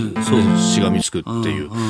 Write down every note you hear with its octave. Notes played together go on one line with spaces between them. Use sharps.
A2
A2
A3
F3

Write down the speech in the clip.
生、しがみつくっていう、